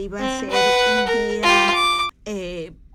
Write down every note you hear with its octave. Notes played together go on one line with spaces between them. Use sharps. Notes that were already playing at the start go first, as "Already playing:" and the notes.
C4
B4 F#5
A#4
F4 G4
D6